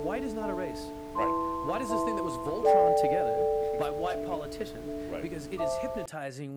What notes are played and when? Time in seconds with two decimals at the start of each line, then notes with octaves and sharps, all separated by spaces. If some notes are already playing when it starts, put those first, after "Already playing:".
Already playing: D4 A4 E5 A5
0.41 D4 A4 E5 A5
1.15 E4 B4 E5 A5 C6
1.89 E4 B4 E5 A5 C6
2.63 A4 D5 G5
3.37 A4 D5 G5
4.10 D4 A4 E5
4.84 D4 A4 E5
5.58 C5 E5 A5 D6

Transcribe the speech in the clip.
white is not a race. Right White is this thing that was Voltron together by white politicians Right. because it is hypnotizing